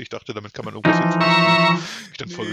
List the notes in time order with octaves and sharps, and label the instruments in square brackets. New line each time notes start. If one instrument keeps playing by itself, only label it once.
[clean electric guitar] E3 F3 D#4
[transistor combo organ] E5 A#5 C#6